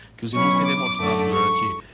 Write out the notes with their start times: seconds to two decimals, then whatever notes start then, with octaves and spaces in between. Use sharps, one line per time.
0.32 B2 F#3 C#4 E4 C#6
0.65 D6
0.98 F#2 D3 A3
1.32 C#6